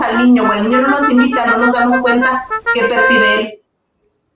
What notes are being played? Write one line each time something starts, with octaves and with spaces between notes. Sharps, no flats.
F4
A4
A4
G4
A4
A#4
A4
A#4
A#4
A#4
C5
A#4
C5
A4
A#4
C5
C5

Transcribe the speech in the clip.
al niño o el niño no nos imita, no nos damos cuenta qué percibe él.